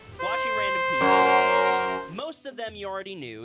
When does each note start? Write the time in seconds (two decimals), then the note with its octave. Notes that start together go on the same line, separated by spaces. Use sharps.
0.20 C5
1.01 F#2 A#4